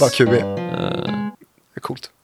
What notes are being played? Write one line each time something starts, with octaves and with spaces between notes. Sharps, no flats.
C#5
G2
F3
G#3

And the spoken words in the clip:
bara QE. Eh, Det är coolt.